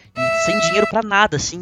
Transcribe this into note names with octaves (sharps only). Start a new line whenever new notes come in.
E5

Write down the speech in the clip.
e sem dinheiro para nada, assim.